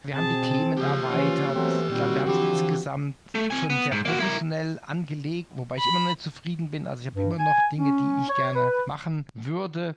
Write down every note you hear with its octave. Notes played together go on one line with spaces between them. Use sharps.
B2 C4 G#4 A5
C#3 F3 G4 C#5
E3 F3 C#4 F4
E3 F#3 A3 B3 C4
A#2 D#3 G3 C4 F#4
D3 E3 F3 G4 B5
A3
C4 G#5
B3
G#2
A#3 F#4
E4 A#4
B5
G2
G#5
C#4
C#5
B4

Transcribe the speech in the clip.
Wir haben die Themen erweitert. Ich glaube, wir haben es insgesamt schon sehr professionell angelegt, wobei ich immer noch nicht zufrieden bin. Also ich habe immer noch Dinge, die ich gerne machen würde.